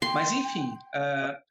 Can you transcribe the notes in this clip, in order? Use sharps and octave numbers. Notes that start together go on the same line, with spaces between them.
G5 C6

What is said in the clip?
Mas enfim. Uh...